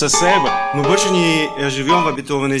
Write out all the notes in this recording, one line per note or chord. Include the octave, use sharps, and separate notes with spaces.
G#4 A4 D6
G#5 A#5 B5
C#5 G5 D6
G#4 A4 D5 D#5
D5 D#5 B5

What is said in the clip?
dasselbe. Мы больше не э, живем в обетованной